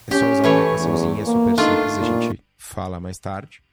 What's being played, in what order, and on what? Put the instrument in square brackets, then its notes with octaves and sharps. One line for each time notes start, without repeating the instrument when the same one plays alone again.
[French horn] C#4 [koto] G4
[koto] E3 A3 C#5
[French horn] E2
A#3
[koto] A3 D4 F4 [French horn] D#4
[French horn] A#2